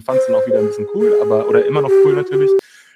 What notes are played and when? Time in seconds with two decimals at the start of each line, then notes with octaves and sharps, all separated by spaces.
0.10 C5
0.54 G#4
0.99 G#4
1.75 G#4
1.87 G4
2.08 F#4
2.30 G4